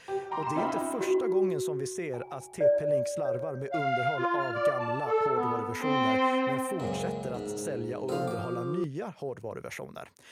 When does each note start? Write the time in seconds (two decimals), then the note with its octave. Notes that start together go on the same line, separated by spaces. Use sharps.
0.08 G4
0.31 G5 A#5 C6 D6
0.43 C6 E7
0.55 C#4 D#4 F4 E5 G5 B5
1.01 F#4
2.14 G#5
2.61 D5
3.25 C#5
3.72 F5
4.17 F4
4.39 F6
4.54 D5
4.80 A5
5.06 A4
5.37 B3
5.81 C4
6.80 C#2 F#2 A#2
7.35 G#2
8.09 F3 A4 F5
8.28 D6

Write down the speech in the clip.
Och det är inte första gången som vi ser att TP-Link slarvar med underhåll av gamla hårdvaruversioner, men fortsätter att sälja och underhålla nya hårdvaruversioner.